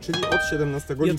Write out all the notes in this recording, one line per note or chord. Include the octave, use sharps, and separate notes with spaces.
G#5
D#5
G5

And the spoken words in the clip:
czyli od 17 Ja lipca.